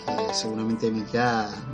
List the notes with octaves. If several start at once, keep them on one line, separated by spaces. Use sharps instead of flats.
B3 D4
A3
G3